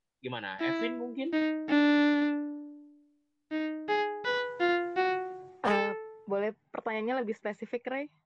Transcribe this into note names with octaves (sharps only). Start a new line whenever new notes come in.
E4
D#4
D4
D#4
G#4
B4
F4
F#4
A4